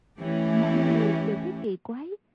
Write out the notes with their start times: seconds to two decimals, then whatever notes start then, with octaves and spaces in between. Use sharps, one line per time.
0.19 E3 A3 C#4 E4 G4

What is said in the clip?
Mọi người đều thấy kỳ quái,